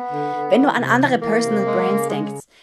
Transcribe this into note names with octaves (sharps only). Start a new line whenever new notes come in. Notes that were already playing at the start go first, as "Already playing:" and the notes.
Already playing: B3
D3
D3
E3
C3
E3
E3 A#3
C3
G#3
C#3
G#3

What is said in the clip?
Wenn du an andere Personal Brands denkst,